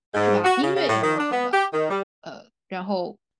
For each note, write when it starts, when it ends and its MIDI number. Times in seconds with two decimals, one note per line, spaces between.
0.14 0.37 44
0.44 0.58 66
0.62 0.74 49
0.75 0.87 49
0.88 0.99 45
1.03 1.14 51
1.17 1.32 62
1.32 1.46 59
1.52 1.64 67
1.72 1.86 51
1.89 2.01 55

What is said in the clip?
是吧？音乐也没有好的，呃，然后